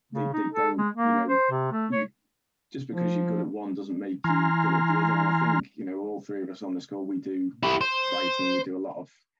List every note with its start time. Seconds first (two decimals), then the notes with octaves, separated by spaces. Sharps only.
0.12 C#3
0.33 D#4
0.53 A4
0.78 G#3
0.95 A#3
1.28 C5
1.51 C3
1.72 A3
1.92 C#5
2.93 F3
4.24 E3 G#5 A#5 C6 F6
7.63 E4 G4
7.81 C5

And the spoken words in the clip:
They, they don't you know you just because you're good at one doesn't make you good at the other and i think you know all three of us on this call we do writing we do a lot of